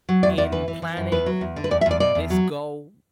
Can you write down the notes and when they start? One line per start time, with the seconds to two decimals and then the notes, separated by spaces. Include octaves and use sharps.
0.09 F#3
0.23 E2 D5
0.37 E2 D5
0.52 E3 B4
0.68 E3
0.82 E3
0.97 F#2
1.12 E2 B4
1.26 F#3
1.41 E2
1.56 D3
1.64 B4
1.71 E2 D5
1.81 E5
1.86 E2 D5
2.00 B2 D5
2.15 E2
2.30 F#3